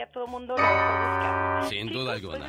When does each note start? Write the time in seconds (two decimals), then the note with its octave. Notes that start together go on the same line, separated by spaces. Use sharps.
0.57 F#2 G4 D5 D#5 B5 D#6 C#7